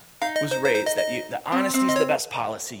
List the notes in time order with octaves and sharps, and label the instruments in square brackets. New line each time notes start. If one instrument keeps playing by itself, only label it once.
[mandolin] D#4 [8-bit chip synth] F5
[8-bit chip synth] D#5
C5
C5
C5
D#5
D#5
[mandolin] C4
C4
[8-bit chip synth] D#5
C#5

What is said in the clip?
was raised that, you, that honesty is the best policy.